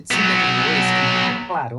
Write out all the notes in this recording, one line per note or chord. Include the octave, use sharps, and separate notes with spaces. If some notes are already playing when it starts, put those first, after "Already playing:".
F#3 B3